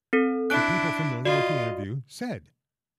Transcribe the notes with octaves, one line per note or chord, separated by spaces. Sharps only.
C4 A4
D4 E4 F#6 D7
F4 F#4 D5 D#5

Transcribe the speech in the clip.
the people familiar with the interview said.